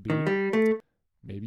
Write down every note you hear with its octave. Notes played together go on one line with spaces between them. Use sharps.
D#3
G3
A3